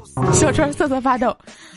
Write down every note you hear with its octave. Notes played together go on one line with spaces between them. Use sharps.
C3
F#3
D#3
G#2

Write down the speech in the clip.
小川瑟瑟发抖，